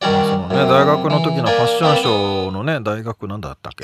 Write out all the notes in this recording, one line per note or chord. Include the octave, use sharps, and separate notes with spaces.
D#3 G3 C#4 F#4 D5
F#2 C3
E3
A#3 D4 D5 G#5
A#3 C4 B4 D5
B3 D#6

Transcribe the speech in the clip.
まあそのね大学の時のファッションショーのね大学なんだったっけ？